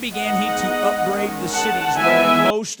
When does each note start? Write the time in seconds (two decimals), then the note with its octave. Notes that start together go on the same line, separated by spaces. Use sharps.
0.13 G#3 B3 D#4 D#5 F#5
1.06 D#3 G#3 C#4
1.52 F#5 A5
1.98 E3 G#3 B3 E4 E5 G#5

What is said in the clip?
began he to upbraid the cities wherein most